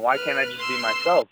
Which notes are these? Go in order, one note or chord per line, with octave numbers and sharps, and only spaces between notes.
B4 F6
C6 E6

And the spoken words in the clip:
Why can't I just be myself?